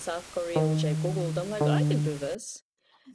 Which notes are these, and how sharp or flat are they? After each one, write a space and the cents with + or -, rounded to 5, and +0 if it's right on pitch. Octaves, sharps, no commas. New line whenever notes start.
D#3 +5
D3 +20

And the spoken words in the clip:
South Korea, which I Googled. I'm like, I can do this.